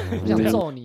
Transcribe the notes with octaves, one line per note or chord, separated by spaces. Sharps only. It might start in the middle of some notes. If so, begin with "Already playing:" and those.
Already playing: F#2
A2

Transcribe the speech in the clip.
我想揍你。